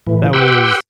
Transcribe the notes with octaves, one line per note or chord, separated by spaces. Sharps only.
A2 E3
G4 B4 F#5 G5 C6 E6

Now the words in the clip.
That was